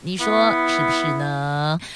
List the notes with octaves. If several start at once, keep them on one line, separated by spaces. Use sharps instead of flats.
B3 E4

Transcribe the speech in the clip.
你说是不是呢？